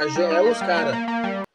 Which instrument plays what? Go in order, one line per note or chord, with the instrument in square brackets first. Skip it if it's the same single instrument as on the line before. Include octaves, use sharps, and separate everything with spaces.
[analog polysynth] D#4
G3
D#4
A#3
G3
A#3
A#3
A#3
G3